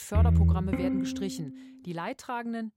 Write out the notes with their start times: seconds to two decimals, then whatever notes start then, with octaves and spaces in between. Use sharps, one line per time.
0.15 E2
0.73 C4